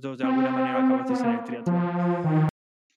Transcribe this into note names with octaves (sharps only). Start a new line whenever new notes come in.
C4
B3
A#3
F3
D#3